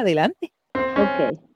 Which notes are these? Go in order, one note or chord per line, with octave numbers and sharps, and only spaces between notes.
C4
C#4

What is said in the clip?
Adelante. Ok,